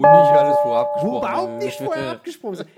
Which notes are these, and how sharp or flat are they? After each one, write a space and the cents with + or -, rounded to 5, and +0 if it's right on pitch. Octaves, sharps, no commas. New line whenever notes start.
D5 +0 G#5 +40